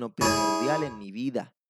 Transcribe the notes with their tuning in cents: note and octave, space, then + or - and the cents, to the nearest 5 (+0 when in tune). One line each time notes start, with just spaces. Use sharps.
E4 -25 G#4 +0 C#5 +20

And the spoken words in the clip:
lo primordial en mi vida.